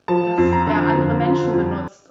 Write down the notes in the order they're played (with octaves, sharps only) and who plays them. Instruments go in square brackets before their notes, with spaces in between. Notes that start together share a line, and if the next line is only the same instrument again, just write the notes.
[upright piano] F3 A5
F2
A#5
D3
F2
F3
F2